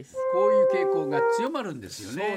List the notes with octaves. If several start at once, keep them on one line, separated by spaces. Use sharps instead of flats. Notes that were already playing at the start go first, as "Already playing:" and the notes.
C5
G4
A#4